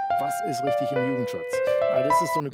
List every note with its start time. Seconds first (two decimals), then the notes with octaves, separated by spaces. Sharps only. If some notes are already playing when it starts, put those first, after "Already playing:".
Already playing: G5
0.10 F5
0.67 D5
0.96 B4
1.53 C5
1.67 D5
1.82 E5
1.96 E5
2.10 B5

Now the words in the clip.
was ist richtig im Jugendschutz. Also das ist so eine mhm.